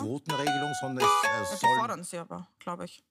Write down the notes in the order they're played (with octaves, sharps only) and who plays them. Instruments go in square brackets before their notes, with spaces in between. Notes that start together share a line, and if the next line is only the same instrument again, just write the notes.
[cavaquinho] B4
F#5
G#4 B4 D6
C#5 A5
A#5